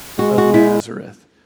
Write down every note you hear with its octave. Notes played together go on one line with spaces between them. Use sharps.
G#3 F#4
F#4
E4